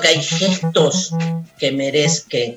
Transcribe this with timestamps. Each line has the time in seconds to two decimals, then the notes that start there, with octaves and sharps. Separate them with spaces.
0.15 D3
0.31 E3
0.47 F#3
0.63 E3
0.79 E3
0.93 F#3
1.10 E3
2.04 E3